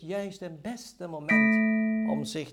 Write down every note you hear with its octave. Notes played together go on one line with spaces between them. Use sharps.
A3 A#6 B6 D7